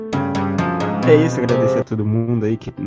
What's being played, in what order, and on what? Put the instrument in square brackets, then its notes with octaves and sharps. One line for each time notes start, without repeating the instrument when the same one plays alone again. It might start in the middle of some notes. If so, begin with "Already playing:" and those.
Already playing: [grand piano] A3
[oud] G2 [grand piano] C#3
[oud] G2
[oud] F#2 [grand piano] F3
[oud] G#2
[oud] B2 [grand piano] C4
[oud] C3 [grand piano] G#3